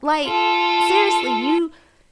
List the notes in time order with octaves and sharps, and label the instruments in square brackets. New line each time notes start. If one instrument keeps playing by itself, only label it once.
[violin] F4 A4